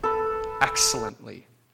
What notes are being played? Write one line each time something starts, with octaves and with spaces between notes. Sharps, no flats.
A4 B4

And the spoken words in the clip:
excellently